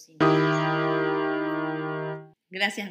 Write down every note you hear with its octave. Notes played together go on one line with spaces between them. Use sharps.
D#3 E4 G4 D#6